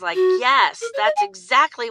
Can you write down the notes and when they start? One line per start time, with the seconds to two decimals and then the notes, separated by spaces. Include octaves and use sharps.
0.14 F#4
0.82 A#4
0.93 C#5
1.05 D#5
1.16 G#5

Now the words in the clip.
like yes that's exactly